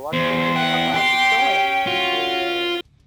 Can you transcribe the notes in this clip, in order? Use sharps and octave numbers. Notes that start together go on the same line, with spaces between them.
E2 C5
F#5 G5
G4 C6
C#4
F4 F#4